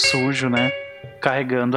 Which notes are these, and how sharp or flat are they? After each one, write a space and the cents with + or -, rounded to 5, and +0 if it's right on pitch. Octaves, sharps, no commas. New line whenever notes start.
C#5 -35
C#5 +10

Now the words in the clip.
sujo, né? Carregando